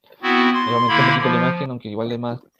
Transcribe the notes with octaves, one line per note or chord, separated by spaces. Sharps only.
B3 C4 E4 F#4
C6
D3 A#3 E4 B5 G#6
F3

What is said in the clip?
ahí aumentó un poquito la imagen, aunque igual de más